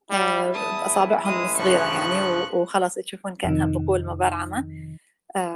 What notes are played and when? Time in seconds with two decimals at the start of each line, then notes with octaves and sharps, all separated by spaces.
0.11 G3 E4
0.53 E2 A5 D#6
1.25 A1 G#3 D#6
1.57 G2 C#3 F3 C#6 F#6
3.44 F2 C3 D#3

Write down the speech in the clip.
باصابعهم صغيرة يعني وخلاص تشوفون كأنها بقول مبرعمة